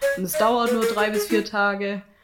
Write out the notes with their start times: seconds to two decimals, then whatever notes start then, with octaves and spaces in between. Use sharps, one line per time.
0.02 C#5
0.34 D#5
0.66 B4
0.82 A#4
0.98 A4
1.14 G#4
1.30 E4